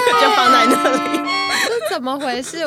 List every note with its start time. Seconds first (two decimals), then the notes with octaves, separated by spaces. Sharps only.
0.12 G4 F#5 D#6
0.46 D4 F4 E6
1.26 G4 C#6